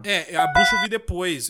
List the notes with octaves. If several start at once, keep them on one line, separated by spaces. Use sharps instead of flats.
F#5
F5 B5 F#6 B6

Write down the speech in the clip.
É, a Bruxa eu vi depois.